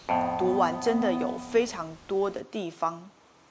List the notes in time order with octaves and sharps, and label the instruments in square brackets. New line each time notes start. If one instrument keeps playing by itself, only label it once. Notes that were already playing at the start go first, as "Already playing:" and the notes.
[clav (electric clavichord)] F2 A2 [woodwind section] B3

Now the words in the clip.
读完真的有非常多的地方